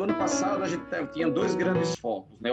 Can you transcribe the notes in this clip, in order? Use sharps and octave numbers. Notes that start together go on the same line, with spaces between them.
E4
D4
C#4
B3
F#3
F#3
E3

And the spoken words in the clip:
O ano passado a gente tinha dois grandes focos, né?